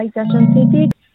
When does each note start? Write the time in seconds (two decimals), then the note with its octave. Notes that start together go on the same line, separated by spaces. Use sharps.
0.20 A3
0.25 E3
0.30 C#3
0.35 G3
0.40 A#3